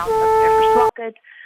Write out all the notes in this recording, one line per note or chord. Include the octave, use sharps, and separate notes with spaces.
A4